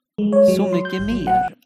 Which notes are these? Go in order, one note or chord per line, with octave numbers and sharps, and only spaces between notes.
G#3
C#5
F#3
C6
G6
G#1
F#3
F#5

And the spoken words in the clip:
så mycket mer.